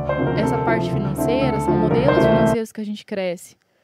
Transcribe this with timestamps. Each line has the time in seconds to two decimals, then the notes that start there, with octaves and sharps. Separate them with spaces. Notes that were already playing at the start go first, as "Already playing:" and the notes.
Already playing: D2 D5
0.09 C5
0.18 C3 F3 A#3 D4
0.27 A#4
0.43 C3 A4
0.68 F3 C4 E4
0.92 D2
1.18 D3 A3 C4 E4
1.41 D2 A4
1.66 D3 F3
1.91 C2 A#4
2.08 C5
2.17 C3 E3 A3
2.24 E5